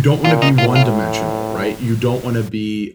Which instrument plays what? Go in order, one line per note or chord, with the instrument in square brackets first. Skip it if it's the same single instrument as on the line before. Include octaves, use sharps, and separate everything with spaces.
[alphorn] A#2 [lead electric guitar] F4
[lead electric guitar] D#4
[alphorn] A2 [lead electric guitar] F4
[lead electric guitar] F4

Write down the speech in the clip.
don't want to be one dimensional right you don't want to be